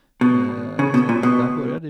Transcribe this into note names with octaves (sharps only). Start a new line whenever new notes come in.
B2
C#3
B2
A#2
B2